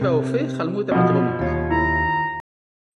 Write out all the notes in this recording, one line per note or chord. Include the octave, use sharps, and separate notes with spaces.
C3
B2 F3 B3
D#2 F4 C#5
E4 A#5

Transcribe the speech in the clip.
והאופה חלמו את הפתרונות.